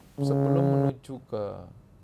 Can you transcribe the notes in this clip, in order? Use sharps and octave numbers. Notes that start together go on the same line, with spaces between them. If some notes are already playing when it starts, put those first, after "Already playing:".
C#3